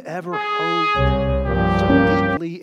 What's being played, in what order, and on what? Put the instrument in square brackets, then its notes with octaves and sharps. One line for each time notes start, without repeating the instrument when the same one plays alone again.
[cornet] G#4
[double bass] C2 [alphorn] C#5
[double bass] G2 F3 [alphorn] A#2 [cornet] G4
[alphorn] A#3 [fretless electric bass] C#4